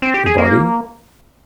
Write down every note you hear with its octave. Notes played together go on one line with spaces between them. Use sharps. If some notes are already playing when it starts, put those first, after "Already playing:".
C4
G4
G#4
A#3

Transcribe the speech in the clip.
the body,